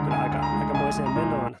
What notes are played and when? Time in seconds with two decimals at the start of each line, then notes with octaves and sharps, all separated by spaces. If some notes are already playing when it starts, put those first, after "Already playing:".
Already playing: D2 D3 G#3 A#5
0.11 D2 G#5
0.31 D2
0.42 A#5
0.53 G#3
0.74 A#1 G#5
0.95 G#3
1.06 A#5
1.16 A#2